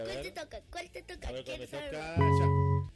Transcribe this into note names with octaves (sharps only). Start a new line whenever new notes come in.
F#2 C#3 B5